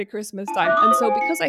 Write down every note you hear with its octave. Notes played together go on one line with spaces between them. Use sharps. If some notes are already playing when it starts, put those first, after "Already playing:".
A5
E5 D6 F#6
D#6
C5
G#5
C#7